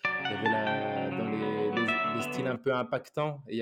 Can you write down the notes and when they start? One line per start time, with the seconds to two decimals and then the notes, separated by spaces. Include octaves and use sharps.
0.05 F#3 D5
0.19 C#3
0.25 F#5
0.35 F#3
0.46 A5
0.51 F#3
0.66 C#3 G5
0.81 C#3
0.96 F#3
1.12 F#3
1.27 D3
1.42 B3
1.57 F#3
1.73 F#3 D5
1.88 F#3 E5
2.04 D3
2.20 B3
2.35 F#3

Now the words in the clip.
Il y avait la, dans les, les, les styles un peu impactants, et il y